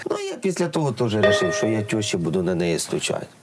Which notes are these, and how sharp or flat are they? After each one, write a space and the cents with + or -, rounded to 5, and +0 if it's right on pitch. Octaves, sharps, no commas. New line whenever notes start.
G#4 -30 D#5 +0